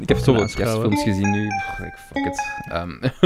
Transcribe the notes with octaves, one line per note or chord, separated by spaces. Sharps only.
B1
C#7
D4
G#5
G5
C#4
G#5